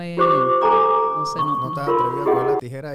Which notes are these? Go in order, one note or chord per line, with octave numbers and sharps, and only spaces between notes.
F4 G4 C5 C#6 D6
A4 G#5 A#5 D6
C#6
F4 A#4 B5 C6
E4 G4 G#4 D#5 F#5